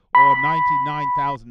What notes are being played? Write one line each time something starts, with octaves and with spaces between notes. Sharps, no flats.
B5